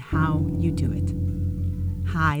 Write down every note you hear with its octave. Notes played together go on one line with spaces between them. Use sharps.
F1 F#2 E3 D4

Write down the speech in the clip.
how you do it. Hi,